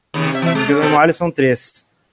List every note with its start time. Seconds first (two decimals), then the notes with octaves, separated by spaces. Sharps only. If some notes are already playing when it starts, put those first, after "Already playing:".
0.14 D#2 C#3
0.31 C3 E5
0.42 E3 E5
0.55 G#3
0.69 C#4
0.82 B2 C4 A4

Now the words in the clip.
o Jerônimo Alisson 3,